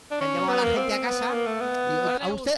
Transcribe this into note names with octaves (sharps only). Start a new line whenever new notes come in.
D4
C#4
B3
A#3
C4
C4
B3
A#3
A3
B3